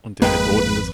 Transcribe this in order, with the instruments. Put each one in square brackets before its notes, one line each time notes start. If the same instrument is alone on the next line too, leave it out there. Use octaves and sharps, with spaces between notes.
[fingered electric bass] G#1 F2 [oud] G#3 [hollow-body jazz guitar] A#3 G5 [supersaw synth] B4